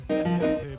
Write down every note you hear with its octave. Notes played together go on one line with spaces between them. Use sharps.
C4 D#4 A#4
F3
C4 D#4 A#4